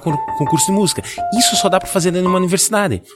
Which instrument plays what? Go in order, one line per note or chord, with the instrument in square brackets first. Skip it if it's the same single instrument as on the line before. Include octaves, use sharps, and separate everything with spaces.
[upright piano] A5
A5
A5
F5
F5
F5
C6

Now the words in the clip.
com, com o curso de música. Isso só dá para fazer dentro de uma universidade.